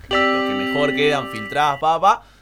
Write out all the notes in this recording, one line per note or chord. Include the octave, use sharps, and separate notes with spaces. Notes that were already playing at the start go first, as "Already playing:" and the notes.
C4 G4 D5 E6 B6 F7 F#7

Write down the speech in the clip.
Claro. Los que mejor quedan filtradas, pa, pa,